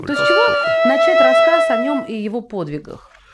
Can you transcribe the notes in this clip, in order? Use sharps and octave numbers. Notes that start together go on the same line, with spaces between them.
D5 F6
E5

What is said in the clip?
Увлекался То есть чего током. начать рассказ о нем и его подвигах?